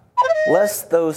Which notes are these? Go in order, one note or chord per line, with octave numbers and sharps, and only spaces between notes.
B5
C5
E5
D#5